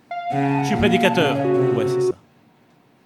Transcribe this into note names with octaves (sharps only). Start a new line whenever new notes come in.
F5
C#3 F#5
A5
F#5
A#2 F5
A5
C#3 F#5
F5
C#5
F#4
C3